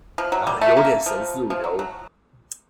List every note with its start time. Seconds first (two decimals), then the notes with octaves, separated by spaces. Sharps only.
0.18 F3
0.32 F#3
0.47 G3
0.61 A3
0.77 A#3
1.06 F3
1.50 F3
1.64 F#3
1.79 F#3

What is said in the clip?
然后有点神似五条悟。